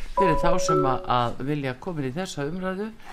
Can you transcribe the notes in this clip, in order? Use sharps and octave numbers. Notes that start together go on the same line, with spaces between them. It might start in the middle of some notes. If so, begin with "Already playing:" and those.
C#5 B5
C#5
F#4 E6